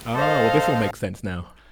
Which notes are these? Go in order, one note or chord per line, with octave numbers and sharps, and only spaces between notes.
A4 C5 D#5 F5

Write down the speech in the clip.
Ah, well, this all makes sense now.